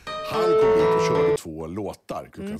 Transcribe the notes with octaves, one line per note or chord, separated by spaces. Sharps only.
D#5
A3
F#3
E3
D3